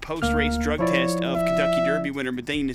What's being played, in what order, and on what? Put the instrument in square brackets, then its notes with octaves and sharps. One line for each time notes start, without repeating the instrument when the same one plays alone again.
[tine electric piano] D2 A#3 F6
[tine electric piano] F3 E4 D5 [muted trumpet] C#5
[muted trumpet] E5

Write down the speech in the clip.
post race drug test of Kentucky Derby winner Medina